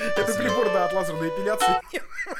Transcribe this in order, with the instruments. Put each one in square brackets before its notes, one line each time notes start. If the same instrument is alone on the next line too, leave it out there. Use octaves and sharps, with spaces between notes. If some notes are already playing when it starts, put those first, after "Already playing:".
Already playing: [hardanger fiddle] D5
[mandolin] G4 B4
A4 C5
[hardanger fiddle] D5
B4
[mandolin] F#4 A4